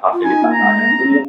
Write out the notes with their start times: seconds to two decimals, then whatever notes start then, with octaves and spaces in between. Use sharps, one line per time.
0.13 F4
0.24 D#4 G#5
0.43 A#3
0.52 A#5
0.61 G#3
0.79 A#3
0.91 D#4
0.97 C4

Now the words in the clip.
fasilitas saya? Umum